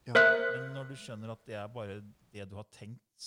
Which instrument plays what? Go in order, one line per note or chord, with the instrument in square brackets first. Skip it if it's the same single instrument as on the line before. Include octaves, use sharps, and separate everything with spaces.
[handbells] A#4 C5 E5 D#6 F#6